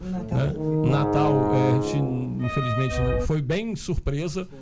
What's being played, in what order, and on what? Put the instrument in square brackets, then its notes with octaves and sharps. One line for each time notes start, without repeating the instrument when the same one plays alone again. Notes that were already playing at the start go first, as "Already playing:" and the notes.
[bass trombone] A2
D#3
G#2
C#2
[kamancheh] D#5
[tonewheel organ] G#1 C#2 G2 [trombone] B3